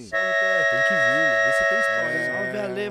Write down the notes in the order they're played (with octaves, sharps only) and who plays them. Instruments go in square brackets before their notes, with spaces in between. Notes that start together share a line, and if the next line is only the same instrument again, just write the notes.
[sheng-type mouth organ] C#5 E5 [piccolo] A#6